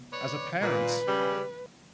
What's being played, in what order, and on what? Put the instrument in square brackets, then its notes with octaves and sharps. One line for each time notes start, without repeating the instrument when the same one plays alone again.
[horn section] B4 C#5 D5
[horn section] A#2 [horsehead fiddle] B4
[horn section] C#3 G3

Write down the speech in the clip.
as a parent.